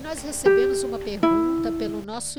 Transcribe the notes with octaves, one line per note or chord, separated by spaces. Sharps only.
G4
E4